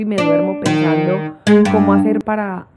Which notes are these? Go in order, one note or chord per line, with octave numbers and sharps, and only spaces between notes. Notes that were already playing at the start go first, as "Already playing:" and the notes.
D4
D#3
G#3
G2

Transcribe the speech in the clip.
y me duermo pensando cómo hacer para,